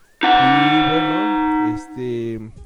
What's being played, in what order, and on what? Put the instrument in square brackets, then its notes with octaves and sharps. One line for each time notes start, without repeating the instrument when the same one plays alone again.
[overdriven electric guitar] D#4 F#5